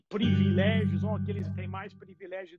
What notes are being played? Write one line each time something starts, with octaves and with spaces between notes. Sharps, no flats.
G2 D3 F#3 G3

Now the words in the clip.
privilégios, ou oh, aqueles têm mais privilégio